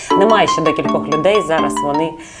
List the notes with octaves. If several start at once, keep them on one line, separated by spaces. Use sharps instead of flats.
D4 F#4 A4 B5
B5
C6
C#6
A3 D4 G4 C#6
C#6
C#6
A3 D4 G4 C6
B5
A#5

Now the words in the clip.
Немає ще декількох людей. Зараз вони